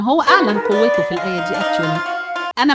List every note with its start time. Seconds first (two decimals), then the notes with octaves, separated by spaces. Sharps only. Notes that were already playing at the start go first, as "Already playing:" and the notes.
0.27 D3 B4
0.38 F#4
0.46 D#3 G#4
0.54 A#4
0.63 B4
0.71 B3 D5
0.94 F#3
1.11 F#5
1.16 G#3 F5
1.38 D#4
1.54 D4
1.61 D#4
1.83 F4
1.95 F4
2.06 F#4
2.36 F4